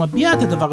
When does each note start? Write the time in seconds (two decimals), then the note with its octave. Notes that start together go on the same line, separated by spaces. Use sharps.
0.13 G2
0.33 A#2